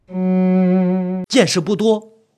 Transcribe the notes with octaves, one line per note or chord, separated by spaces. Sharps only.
F#3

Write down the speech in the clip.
见识不多